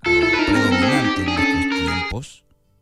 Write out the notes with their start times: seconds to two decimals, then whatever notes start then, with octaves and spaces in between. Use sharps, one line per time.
0.06 F4 A4
0.22 E4 A4
0.33 B4
0.39 D#4 A#4
0.48 D4
0.55 C4 A#4
0.64 B3
0.72 C4 A4
0.83 C4 G#4
0.89 G4
0.94 D#4
1.05 G4
1.17 D4
1.27 D4 G#4
1.38 C#4 A4
1.72 A#4
1.88 G#4